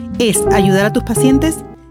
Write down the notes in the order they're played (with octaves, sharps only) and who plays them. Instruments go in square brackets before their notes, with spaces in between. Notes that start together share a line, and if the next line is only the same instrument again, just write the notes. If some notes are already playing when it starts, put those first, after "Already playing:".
Already playing: [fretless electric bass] A#3
G3
G3
[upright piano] G#4
[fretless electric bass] A1 [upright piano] G4
[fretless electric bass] D3
D3
A1
[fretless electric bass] D3 [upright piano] G#4
[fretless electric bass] A1